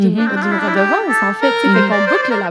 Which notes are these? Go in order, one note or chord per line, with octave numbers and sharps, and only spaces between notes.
D4
C4
D4
F4
E4
D4
E4
G4
A4
A#4
C5
D5
C5
D5
C5
A#4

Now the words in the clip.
d'une Mhm. redevance, en fait. tu sais. Fait Mhm. qu'on boucle la